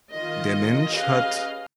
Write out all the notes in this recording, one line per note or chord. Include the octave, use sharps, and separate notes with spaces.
D#3 F4 D#5
C#4 G4 G#4 B4 D#5 F5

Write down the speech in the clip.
der Mensch hat